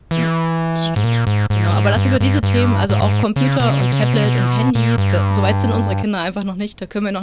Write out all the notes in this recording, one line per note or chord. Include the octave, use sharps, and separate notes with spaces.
E3
G#2
A#2
G#2
G#2
G2
G#2
G2
G2
G2
G#2
G2
G#2
C#3
B2
C#3
B2
C#3
B2
C#3
B2
A#2
G2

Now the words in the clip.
Ja, das stimmt. Genau, aber lass über diese Themen, also auch Computer und Tablet und Handy, da, so weit sind unsere Kinder einfach noch nicht. Da können wir noch